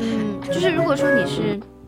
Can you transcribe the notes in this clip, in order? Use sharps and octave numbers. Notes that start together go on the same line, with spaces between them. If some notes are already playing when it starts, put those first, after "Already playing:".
Already playing: C#4
C#4
C#5
F#3
E5
C#3
D3 E5
B2 C#5
C#3
E3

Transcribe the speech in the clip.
嗯，就是如果说你是